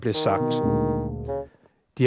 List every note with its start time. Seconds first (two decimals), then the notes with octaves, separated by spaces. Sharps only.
0.14 D#3
0.40 B2
0.61 D2 A#2 G#3
1.28 C#3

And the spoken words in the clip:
blev sagt. De